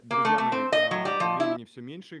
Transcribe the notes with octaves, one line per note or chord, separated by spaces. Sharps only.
A#3
A3
A3
C4
D#5
F#3
G3
F3
E4